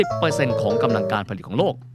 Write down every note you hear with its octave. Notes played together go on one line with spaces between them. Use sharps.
F5
A2 C#5 E5
E3 A#4 D5
A2 A4 C#5
E3 A#4 D5
G3 C#5 E5